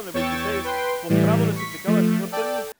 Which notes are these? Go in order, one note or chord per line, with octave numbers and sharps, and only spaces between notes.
E2 C#5 G5 C#6 E6 A6
B4 G5 C6
A2 E3 G3
C#6 B6
F3 A3
A4 D5 G5